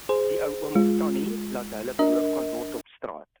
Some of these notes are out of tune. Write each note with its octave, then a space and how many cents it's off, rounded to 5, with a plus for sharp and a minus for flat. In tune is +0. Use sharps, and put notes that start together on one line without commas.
G#4 +5 C5 -15
G#3 +0 F4 +0
D4 +0 A#4 +0 D#5 +35